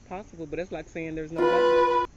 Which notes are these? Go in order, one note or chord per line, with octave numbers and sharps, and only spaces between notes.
F4 B4 B5